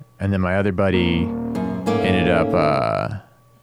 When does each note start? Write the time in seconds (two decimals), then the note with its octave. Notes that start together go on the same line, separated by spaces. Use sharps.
0.94 D#1 A#3
1.55 F#2
1.86 G#2 A3 A#3 C#4